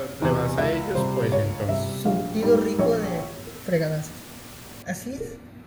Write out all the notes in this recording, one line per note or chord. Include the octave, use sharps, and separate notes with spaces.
E2 C3
C#2 E5
C3 G3 C5
C#2 C#5
C3 G3 E5
A#1 F5
G#2 G3 A#3
A#1 C#5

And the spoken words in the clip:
le vas a ellos, pues entonces. Surtido rico de fregadazos. Así es.